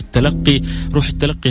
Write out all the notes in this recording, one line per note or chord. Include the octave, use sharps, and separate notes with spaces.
E1 A#1 E3 C4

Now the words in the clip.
التلقي، روح التلقي